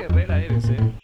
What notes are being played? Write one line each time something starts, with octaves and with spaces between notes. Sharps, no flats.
F2
F#2
A#2
A#2
A2